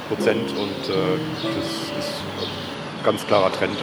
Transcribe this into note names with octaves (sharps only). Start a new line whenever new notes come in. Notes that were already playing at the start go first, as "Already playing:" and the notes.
G#3 C#4 F4 G4 A#4 C5
B2 E3 D#4 A#4
E4 C#5 D5 B6
G2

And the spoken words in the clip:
Prozent und äh, das ist ein ganz klarer Trend.